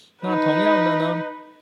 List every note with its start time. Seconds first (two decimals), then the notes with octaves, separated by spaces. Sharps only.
0.24 D#4 B4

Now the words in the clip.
那同样的呢，